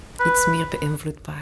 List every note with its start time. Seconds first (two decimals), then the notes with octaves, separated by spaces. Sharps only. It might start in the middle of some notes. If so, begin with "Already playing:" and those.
0.20 B4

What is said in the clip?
iets meer beïnvloedbaar.